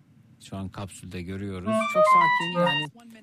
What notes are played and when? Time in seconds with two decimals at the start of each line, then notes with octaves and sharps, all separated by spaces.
1.66 A3
1.81 D6
1.95 D#5
2.07 C6
2.21 B5
2.40 A#5
2.55 F3
2.66 A#5